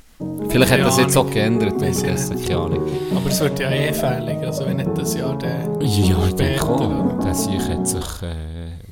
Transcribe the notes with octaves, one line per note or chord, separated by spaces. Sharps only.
F#1 D#4
G#3
E4
F#2
F#2 F#4
F#2
C#3
B1 F#4
A3 G#4
F#4
B2
B1 G#4
B1
B2
F#4
D#2 G#4
D#2 F#4
D#3 F#4
F#2
F#2 D#5
C#5
C#3
D#2 D#5
A3
E5
D#3
G#1 D#5
G#1
C#5
F#2
E2 A4
A3
C#3
A1
G#3
G#2
F#2 F#4
G#4
F#2 F#4
D#3 E4
G#1 E4
C#4
A3 D#4
C#4
F#2
B3
B1 C#4
A3
B2
F#2